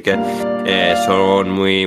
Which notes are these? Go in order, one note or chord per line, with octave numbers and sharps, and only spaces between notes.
A#2 G3 A#3 D4 F5
D5
F5
D5
F5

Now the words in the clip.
que eh, son muy,